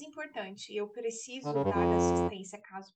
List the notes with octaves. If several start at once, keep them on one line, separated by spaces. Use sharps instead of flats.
D3
C#3
G2
F2